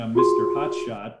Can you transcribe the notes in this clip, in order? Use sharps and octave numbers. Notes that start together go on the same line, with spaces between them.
F4 F#4 G#4 C6